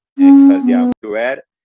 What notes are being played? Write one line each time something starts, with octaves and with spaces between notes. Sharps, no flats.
C#4
B3